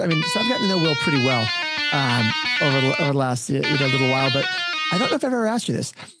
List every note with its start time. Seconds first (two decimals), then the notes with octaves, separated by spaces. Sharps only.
0.12 D5
0.22 B4
0.85 A#4
1.16 G#4
1.31 F#4
1.48 F4
1.63 D#4
1.78 D4
1.93 B3
2.09 D4
2.19 D4
2.30 D#4
2.45 B3
2.56 D4
2.71 D4
3.64 D4
3.75 D4
3.81 F4
3.85 D#4
4.20 D#4
4.27 F4
4.42 F#4
4.57 F4
4.73 D#4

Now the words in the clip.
I mean, so I've gotten to know Will pretty well um, over over the last you know little while, but I don't know if I've ever asked you this